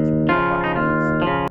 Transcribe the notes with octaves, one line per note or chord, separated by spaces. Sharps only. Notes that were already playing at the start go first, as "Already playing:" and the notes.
Already playing: D#2
C#3 F3 F4
D#4
D#2 F4
F3
C#3